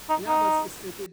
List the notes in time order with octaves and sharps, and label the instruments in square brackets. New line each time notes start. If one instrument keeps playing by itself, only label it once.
[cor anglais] D#4
D#4